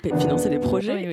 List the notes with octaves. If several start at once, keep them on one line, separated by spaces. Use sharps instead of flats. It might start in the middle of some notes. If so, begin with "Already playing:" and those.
F#1 E2 B2 B3 D4
B2